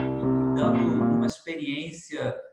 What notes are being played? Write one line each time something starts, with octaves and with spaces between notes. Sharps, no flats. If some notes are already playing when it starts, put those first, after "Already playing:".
Already playing: C2
C3
A#2
A#2